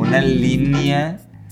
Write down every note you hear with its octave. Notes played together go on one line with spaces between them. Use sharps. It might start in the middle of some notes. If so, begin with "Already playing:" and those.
Already playing: D3 F#3
F3
A#3
D3
C#4
F3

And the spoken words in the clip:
una línea